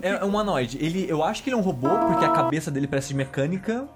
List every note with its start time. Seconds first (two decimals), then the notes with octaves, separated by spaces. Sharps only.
1.85 A#3 E4
2.01 E4
2.17 E5 B5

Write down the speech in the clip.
É, é um humanoide. Ele, eu acho que ele é um robô, porque a cabeça dele parece de mecânica,